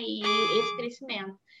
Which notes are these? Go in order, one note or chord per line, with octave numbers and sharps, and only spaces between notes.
G#4 D6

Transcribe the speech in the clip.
E esse crescimento.